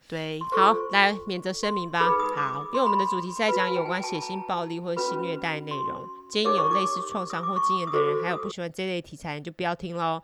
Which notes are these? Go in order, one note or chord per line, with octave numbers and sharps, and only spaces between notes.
C6
F4 A4 C5 C#6
C6
D#4 G#4 B4 B5
D#6
D6
C6
B5
C6
F#4 B4 B5
A5
G#5
G5
G#5
A5
A5
A#5
C#4 F#4 B4 B5
C6
D#4 G4 A#4 C#5 D6
C#6
D6
D#6
D6
C#6
D#6
F#4 A4 C5 D6
D#6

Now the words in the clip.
对，好，来免责声明吧。好，因为我们的主题是在讲有关血腥暴力或者性虐待的内容。建议有类似创伤或经验的人，还有不喜欢这类题材的人就不要听喽。